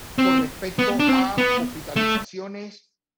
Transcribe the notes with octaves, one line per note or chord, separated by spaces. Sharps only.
C4
B3
D4
C4
B3
A3